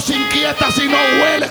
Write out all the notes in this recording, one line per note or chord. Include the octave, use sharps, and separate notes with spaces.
G#4
D#5
G4 G#4